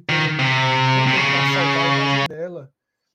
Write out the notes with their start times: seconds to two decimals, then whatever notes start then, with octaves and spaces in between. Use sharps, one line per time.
0.09 D#3
0.39 C3
1.07 C3
1.16 C#3